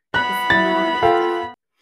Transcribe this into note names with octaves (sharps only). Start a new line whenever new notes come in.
B3 B5 F#6
E4 A6
F4 A4 F5 G5